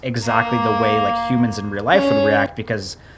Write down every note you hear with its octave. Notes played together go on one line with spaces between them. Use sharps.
A#3
C#4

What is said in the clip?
exactly the way like humans in real life would react because